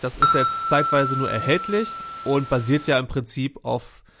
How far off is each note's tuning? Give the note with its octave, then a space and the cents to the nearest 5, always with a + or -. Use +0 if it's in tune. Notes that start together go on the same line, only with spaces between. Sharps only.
E6 +25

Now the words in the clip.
Das ist jetzt zeitweise nur erhältlich und basiert ja im Prinzip auf,